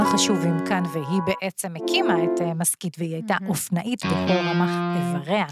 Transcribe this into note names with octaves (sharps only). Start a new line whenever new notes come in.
F#2 C#4 B4
A3 C4 E4 F4
F#2
F3